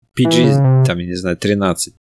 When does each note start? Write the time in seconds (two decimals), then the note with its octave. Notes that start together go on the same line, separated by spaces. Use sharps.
0.25 E3
0.44 C#3
0.64 C3